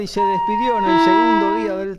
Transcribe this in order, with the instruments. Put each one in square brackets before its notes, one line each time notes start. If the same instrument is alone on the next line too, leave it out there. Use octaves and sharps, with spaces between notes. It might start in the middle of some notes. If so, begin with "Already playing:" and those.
[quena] A#5
[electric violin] E4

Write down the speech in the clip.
y se despidió en el segundo día del